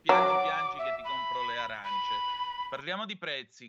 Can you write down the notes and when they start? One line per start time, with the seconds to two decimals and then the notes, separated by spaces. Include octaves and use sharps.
0.09 F#3 D6
0.79 E5
1.05 B5
1.85 B5